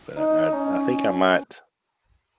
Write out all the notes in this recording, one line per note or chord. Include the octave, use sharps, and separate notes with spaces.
D#4
C#4